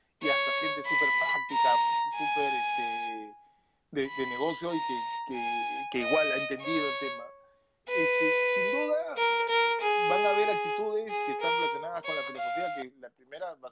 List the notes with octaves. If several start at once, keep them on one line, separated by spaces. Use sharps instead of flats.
C#5
B5
A#5
G#5
B5
A#5
G#5
D#5
C#5
B4
A#4
A#4
G#4
G#4
A#4
C#5
F5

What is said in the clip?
y hasta gente súper práctica, súper este, de, negocio y que, que, igual ha entendido el tema. Este, sin duda van a haber actitudes que están relacionadas con la filosofía, que la primera va a